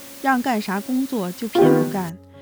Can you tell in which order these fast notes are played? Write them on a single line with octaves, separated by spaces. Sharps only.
F4 G4 D#3 B3